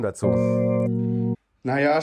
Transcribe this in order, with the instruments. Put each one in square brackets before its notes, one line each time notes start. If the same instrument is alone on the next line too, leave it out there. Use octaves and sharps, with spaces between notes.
[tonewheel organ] A#2 F#3 A#3 C5 D5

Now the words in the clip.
dazu? Naja,